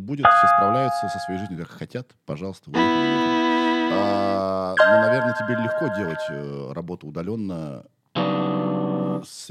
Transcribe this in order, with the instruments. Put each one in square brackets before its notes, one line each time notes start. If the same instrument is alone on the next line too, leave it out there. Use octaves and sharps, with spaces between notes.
[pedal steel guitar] F5 G#5 D#6 F#6
[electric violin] B3 E4
[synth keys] D#5 A5 C6 F6 G6 G#6
[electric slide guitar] C#3 F#3 G3 B3 D4 D#4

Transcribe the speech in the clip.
будет. Все справляются со своей жизнью, как хотят. Пожалуйста, уехали, уехали. А, но, наверное, тебе легко делать э, работу удаленно с